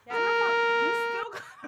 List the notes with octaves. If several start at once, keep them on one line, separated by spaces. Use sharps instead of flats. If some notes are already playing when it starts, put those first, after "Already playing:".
A#4